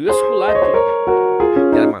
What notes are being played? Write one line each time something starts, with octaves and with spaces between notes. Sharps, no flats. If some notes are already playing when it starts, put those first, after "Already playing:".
G#4 C5
D#5
C#5
C5 D#5
A#4 C#5
F#4 A#4
F4 G#4
C#4 F4
D#4